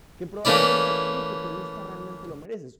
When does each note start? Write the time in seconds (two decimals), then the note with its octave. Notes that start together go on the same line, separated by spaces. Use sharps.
0.45 E3 A3 A#3 C#4 E4 D5